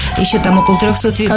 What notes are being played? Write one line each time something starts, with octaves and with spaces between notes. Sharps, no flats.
F#5
B3 D4 A4 A5
A5
B5
A5
F#5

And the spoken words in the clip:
еще там около 300 видов.